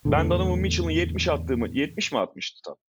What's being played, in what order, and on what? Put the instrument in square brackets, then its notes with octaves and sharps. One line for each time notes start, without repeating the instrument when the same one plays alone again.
[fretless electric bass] E2 A2 D3